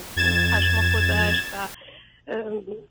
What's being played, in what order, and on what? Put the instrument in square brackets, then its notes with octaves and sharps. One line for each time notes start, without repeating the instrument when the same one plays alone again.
[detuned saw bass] F2 [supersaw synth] G#6 A6 E7